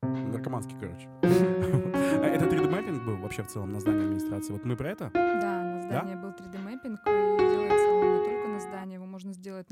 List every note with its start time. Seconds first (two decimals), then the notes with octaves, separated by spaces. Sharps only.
0.03 C3
1.23 F3
1.31 F#3
1.94 C#4
2.10 D#4
2.26 F4
2.43 F#4
2.59 F#4
3.86 D#4
5.15 F4
7.06 G#4
7.39 F#4
7.70 G#4
8.02 F#4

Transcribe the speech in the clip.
Наркоманский, короче. А это 3D-мэппинг был вообще в целом на здании администрации? Вот мы про это? Да, на здании был 3D-мэппинг, и делается он не только на здании, его можно сделать